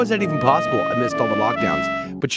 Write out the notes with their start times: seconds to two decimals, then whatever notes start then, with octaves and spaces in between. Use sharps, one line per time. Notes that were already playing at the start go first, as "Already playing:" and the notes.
Already playing: A#2 F#3 A3 D4
0.18 A#2 F#3 A3 D4 D#5
0.64 C#3 E3 A3
1.10 C#3 E3 A3 D5
1.55 C#2 C#3 F#3 E5
2.03 C#3 F#3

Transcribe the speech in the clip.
is that even possible amidst all the lockdowns? But